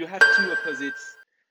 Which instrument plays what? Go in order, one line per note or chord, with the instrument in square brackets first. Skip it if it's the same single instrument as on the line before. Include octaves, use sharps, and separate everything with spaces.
[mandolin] G6